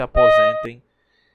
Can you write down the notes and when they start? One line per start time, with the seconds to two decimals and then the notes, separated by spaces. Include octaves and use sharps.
0.16 D#5